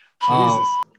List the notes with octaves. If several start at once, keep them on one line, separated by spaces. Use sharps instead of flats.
B5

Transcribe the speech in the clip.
Um,